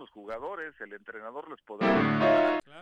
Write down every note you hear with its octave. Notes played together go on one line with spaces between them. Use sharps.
G3 A#3 C4 E4 G4 A4
A2 D3 A3 F#4
D#4 F4 F#4 C#5 D#5 E5